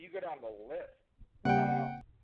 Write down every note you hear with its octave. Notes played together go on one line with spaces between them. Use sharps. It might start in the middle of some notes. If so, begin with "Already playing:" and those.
C#3 G3 A#3 C4 F#5 G5